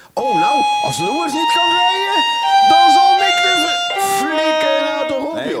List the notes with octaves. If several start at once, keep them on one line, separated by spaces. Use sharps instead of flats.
G#5
A#5
A#5
G5
F5
G4
D#4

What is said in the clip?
Oh, nou, als Lewis niet kan rijden... dan zal Nick de Vries... Flikker nou toch op, Nee, joh.